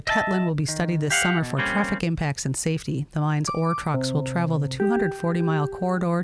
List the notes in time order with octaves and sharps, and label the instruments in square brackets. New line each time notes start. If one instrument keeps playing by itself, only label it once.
[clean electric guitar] D#5 E5 G5 A5
D#3
G4 F5 F#5
B2
G3 A#3 C4 C#4 G4
[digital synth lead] D6
C3
G4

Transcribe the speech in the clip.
Tetlin will be studied this summer for traffic impacts and safety. The mine's ore trucks will travel the 240 mile corridor